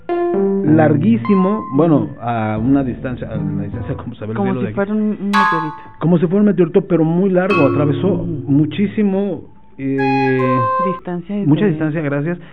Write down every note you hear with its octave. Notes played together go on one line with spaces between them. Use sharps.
F4
G3
A#2
C6
G#1 D2
D#3 G3 D4
A1 F2 B2 B3
A5 C6 C#6 D#6 F#6 G#6
A2 C#4 F4 D5 C#6 E6
G#5
C5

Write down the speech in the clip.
larguísimo, bueno, a una distancia, a la distancia como se ve Como si fuera un, meteorito. Como si fuera un meteorito, pero muy largo, atravesó muchísimo eh, distancia mucha distancia gracias.